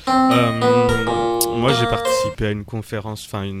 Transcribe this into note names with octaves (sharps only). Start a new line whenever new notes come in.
C4
D#5
B3
A#4
A#2
A#3
C5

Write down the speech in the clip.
Euh, Moi, j'ai participé à une conférence, enfin